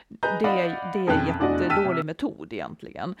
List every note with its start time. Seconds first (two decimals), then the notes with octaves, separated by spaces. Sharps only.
0.23 G#4 B4 D#5 A#5 G6
0.44 D5 D#5 F5 F#5 B5
1.07 B1 F2 C#3 G5 A5 F#6
1.39 F1 E2 D4 F#4 D5 D#5
1.69 G5 A5 E6 F6 B6 D#7
1.84 C3